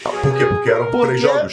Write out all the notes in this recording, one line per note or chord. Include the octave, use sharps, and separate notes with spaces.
B2 F#3 A#3 G#4
A#4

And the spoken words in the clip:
Por quê? Porque eram Porque três jogos.